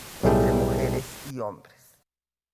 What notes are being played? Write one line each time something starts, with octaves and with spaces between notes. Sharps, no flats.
B1 A2 G3 A3 G#4 G5